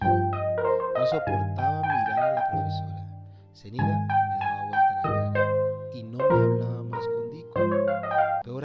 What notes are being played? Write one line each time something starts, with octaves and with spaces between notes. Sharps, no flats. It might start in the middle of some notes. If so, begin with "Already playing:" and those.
G2 F3 G5
D#5
A#4
C5
C5
D#5
F5
G2 D#3 G#5
G5
G5
G#5
G5
D#5
F5
G5
G2 D#3
G#2 D#3 G#5
G5
G#5
G5
G#2 D#3 D#5
C5
C5
A#2 F3 A#4
A#4
G#2 F3 C5
C#5
F5
D#5
G5
F5